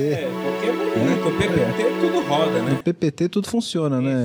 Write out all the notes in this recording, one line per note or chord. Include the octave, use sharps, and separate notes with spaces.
F#3 E4 A4 C#5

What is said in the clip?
É, porque é bonito. É, no PPT é. tudo roda, né? No PPT tudo funciona, né?